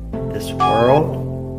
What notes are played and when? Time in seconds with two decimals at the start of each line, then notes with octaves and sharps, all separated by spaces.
0.60 F#5 G#5 D6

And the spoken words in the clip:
this world,